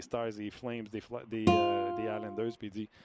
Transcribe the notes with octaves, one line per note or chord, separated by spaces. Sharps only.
F4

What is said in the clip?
Stars, des Flames, des, des, euh, des Islanders, puis il dit